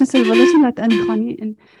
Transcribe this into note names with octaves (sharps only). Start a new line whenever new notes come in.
F4
F#4
F4
F4